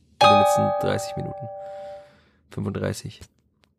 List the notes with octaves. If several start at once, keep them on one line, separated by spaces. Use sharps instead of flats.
D5 G5 G#5 D#6